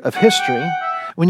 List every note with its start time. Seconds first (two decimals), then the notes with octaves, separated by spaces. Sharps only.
0.16 F#5
0.39 G5
0.60 F#5
0.82 E5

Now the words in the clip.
of history. When